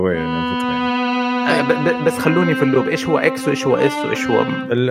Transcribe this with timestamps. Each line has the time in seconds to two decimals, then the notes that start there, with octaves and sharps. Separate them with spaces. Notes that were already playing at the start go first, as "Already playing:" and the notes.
0.15 B3
2.15 C4
2.95 C4
3.75 D4
4.15 C4